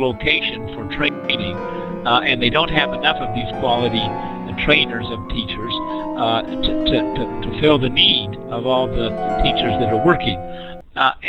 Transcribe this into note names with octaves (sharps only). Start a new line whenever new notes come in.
A3 A4
C#3
A4
A3
C#3
D4
D4
F3
F3
F3
B4
F3 A#4
F3
F3
D#4
F#3
A2
F#3 B4
B4
F#3
D#5
F#3
D5
A3 F#5
A#2
A3
F3 G5
A#2
G#5
C#4
G#5
B2 A5
F#3
F#3
B2
B2
A#3
F3 C6
C4
C#6
C4
F3 C6
D#4 C6
B5
D#4
A5
D#4 A#5
C4
E3
C4
D#4
D#4
G3 A5
A#3
A#2
A#2
A#2
A#3
C3 G#5
F3
A3
C3
C3
F3
A3
A3
F#5
A2 F5
E3 E5
C4
F#5
C4
F3 F#5